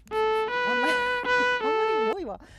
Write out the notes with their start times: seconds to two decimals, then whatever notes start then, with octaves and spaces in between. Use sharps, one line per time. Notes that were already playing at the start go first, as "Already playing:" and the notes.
0.13 A4
0.51 B4
1.26 B4
1.63 A4